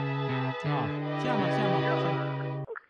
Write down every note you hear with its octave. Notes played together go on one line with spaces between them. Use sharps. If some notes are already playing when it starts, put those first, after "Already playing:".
Already playing: C#3 G#4 B4 E5 A5
C3
D3
E4 G4 B4 D#5
C#3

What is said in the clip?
啊，献吧，献吧，让献。